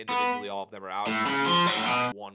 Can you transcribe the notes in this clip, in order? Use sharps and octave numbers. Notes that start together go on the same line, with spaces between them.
B3
A2
C#3
F3
F#3
A2
B2